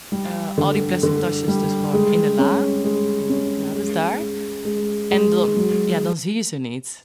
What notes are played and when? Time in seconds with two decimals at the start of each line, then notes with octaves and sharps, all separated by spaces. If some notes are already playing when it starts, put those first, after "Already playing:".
0.12 G3
0.57 D3
1.03 D3
1.48 G3
1.93 G#3
2.39 C#4
2.85 G#3
3.29 C#4
3.74 G#3
4.20 G#3
4.65 G#3
5.11 G#3
5.56 F#3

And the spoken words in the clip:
al die plastic tasjes dus gewoon in de la. In die lades daar. En dan ja, dan zie je ze niet.